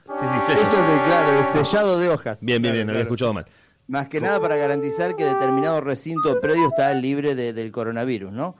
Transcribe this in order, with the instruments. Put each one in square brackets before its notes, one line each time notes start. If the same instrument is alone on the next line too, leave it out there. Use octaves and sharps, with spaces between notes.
[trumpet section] C#4 D4 G4 C#5
[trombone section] A4
G4
[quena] D#6
B4
C5
B5
E5
F#5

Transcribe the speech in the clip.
Sí, sí, sellos. Sellos de, claro, de sellado de hojas. Bien, bien, Claro, bien, había claro. escuchado mal. Más que nada para garantizar que determinado recinto predio está libre de- del coronavirus, ¿no?